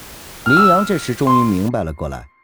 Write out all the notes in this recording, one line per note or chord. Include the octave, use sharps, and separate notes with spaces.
F6
E6
C6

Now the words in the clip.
林阳这时终于明白了过来，